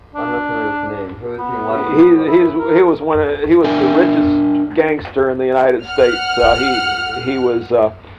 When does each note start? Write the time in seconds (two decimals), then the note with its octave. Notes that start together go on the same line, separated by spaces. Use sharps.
0.15 D4
1.38 B3
2.27 E4
2.58 A#4
3.64 D4 A#4 E5 G5 G#5
5.84 F#5 F6